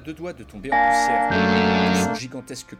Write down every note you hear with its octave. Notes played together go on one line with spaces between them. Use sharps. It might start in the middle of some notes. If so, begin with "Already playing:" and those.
A#3 D4 F5 G#5 A#6
F#2 A3 G6